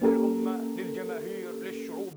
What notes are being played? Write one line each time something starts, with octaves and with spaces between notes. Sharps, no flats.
A#3 C#4 G4 A4 A#4